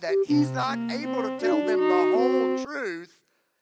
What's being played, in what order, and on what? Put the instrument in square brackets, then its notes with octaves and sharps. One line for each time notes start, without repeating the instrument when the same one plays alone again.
[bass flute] G4
[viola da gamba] C3 [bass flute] D4
[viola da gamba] A#3
C4
[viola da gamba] D4 [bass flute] F#4
[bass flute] D#4
F#4
[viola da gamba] D#4
C4